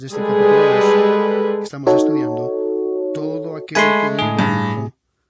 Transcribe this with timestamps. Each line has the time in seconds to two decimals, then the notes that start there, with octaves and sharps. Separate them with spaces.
0.12 G3 G#3 G#4 A4 B4
1.87 D#4 F#4 A4 C#5
3.75 G#3 A3 G#5 B5 C6
4.19 A2 G#4
4.39 G2